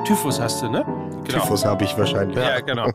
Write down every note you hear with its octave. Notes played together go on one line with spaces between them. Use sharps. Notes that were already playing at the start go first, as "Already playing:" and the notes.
Already playing: A#2 F3 G#3 A5 A#5
A5
F#2 D3 F#3 A3 C#4
F#2 D#3 G3 B3
F#2 D3 G3 C4 F#5
E5
D5
D3 F3 G#3 C#4 C#5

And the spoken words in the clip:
Typhus hast du, ne? Genau. Typhus habe ich wahrscheinlich. Ja, genau.